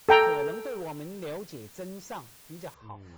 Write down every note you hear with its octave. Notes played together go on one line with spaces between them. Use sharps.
A4 G5 A#5